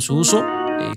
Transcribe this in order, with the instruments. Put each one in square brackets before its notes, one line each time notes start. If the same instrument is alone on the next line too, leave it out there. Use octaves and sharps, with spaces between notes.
[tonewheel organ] A#3
[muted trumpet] D#4 [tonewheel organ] F4
[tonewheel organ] F#4
D#4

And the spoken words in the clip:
su uso, eh,